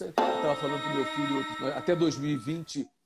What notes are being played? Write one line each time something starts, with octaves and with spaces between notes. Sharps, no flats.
C4 D#4 A4 E6 A#6